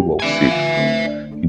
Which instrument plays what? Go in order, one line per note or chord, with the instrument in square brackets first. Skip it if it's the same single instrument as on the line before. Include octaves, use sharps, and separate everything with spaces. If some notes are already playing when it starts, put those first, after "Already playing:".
[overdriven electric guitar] E5 G#5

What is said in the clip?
o auxílio em